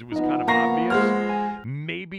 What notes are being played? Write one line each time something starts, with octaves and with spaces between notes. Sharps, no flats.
F3 B3 D#4 D#5
A#3 A#5 C#6 A#6 C7
G#3 C5 F6
G#5